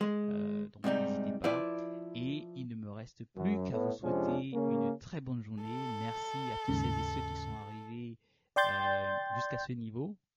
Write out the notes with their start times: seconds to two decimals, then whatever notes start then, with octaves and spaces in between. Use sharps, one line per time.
0.01 G#3
0.84 G#2 C3 G3 D#4
1.44 F3 E4 B4 D5
3.36 F#2 F#3
3.71 A2 B3
4.03 F2 C3 F3 G#3 C#4 D4
4.54 C#3 A#3 C#4
5.63 A4
6.68 D#2 G#2 C#3
8.56 D5 G5 C6 G6 A6